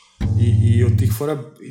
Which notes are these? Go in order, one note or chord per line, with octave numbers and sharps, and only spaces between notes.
F#2 A2